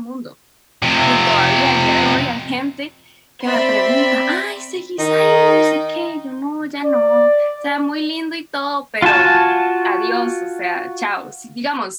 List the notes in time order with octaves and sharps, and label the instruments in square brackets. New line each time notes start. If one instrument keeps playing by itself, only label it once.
[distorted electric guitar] F2 C3
[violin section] C4 D5 E5 B5 C6
[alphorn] D#3 [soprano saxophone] D#4
[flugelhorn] D5
[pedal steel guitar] F4 F#4 G#5 A5